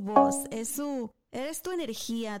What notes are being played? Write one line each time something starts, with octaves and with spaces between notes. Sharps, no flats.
C#4 C#5 D#5 F#5 G#5 C#6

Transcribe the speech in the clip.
voz, es su Eres tu energía,